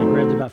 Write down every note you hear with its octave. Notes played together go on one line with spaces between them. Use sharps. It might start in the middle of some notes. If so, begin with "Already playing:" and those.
Already playing: D#3 F#3 A3 C4 D#4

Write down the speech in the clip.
I grabbed about